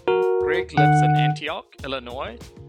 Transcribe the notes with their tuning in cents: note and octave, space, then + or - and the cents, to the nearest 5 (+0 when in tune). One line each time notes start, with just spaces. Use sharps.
F#4 +0 A#4 +0
D3 +45 F#5 +0